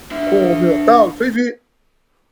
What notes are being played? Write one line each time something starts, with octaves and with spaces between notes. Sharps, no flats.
D4 E5